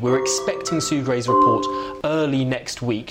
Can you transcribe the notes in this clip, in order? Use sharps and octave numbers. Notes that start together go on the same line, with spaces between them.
E4 G4 C5 D6
D6
E6
D4 G4 C5 C6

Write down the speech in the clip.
We're expecting Sue Gray's report early next week.